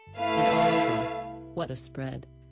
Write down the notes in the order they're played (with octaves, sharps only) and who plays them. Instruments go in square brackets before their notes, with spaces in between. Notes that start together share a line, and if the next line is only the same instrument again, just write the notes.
[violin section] A3 E4 B4 F5